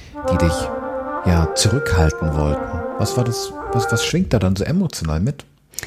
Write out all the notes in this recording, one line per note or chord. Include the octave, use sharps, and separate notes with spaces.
D4
C4
D4
C4
A#3
C4
D4
C4
D4
F4
G4
A#4
G4
C5
A#4
F4
C4
D4
C4
A#3
A#3
C4
F4
G4
D4
A#4
G4
A#4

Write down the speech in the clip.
die dich ja zurückhalten wollten? Was war das, was, was schwingt da dann so emotional mit?